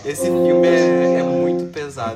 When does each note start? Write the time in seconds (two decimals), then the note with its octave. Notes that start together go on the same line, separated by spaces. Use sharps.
0.19 F3 C4 F4 C5